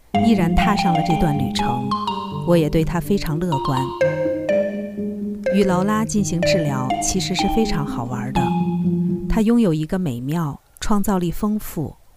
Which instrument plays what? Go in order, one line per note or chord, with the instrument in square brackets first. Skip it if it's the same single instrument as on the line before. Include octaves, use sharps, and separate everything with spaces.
[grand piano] G#2 [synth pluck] F5
[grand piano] F3
[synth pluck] F5
[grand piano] F3 [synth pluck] G5
[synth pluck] G5
[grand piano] D4
[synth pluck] F5
[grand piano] G#3 [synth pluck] G5
[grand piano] G#2
[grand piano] G#3 [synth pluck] G#5
[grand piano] G#3
[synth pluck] C6
[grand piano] G3 [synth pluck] A#5
[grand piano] D3
G3
D3
D4
F4
[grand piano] F4 [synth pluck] A#5
[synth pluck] C6
[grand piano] F4 [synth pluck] A#5
[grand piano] D#3 [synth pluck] C5
[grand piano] D#4
[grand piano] G#3 [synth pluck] D5
[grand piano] G#3
G#3
G#3
[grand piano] G#3 [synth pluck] C5
[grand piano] D#3
D#3
D#3
[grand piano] D#3 [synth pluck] D5
[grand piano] G#3
[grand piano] D#4 [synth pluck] F5
[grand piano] D#3
[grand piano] D#4 [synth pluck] G5
[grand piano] G#3
C4
G#3
[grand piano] F3 [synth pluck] G#5
[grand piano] F3
F3
F3